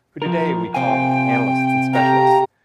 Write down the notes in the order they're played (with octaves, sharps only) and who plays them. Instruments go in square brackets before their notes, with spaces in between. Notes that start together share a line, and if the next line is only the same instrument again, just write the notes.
[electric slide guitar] F3 A#4
[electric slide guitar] C3 G#5 [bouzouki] F4 C5 [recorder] G5
[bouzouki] A3 G4 F5 [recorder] A#5